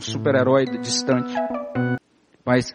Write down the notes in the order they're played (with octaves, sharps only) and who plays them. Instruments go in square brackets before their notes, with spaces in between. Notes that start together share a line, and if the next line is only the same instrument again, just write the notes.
[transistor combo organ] A2
[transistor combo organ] B3 [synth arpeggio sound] B6
[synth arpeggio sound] E6
E5 G#5
B3 D5
[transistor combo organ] B2 B3 F#5 [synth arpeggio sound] C4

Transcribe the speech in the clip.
super-herói distante. Mas